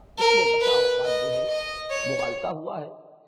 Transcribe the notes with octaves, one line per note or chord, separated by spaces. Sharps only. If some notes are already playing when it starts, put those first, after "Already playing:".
A#4
B4
D#5
D#5
C#5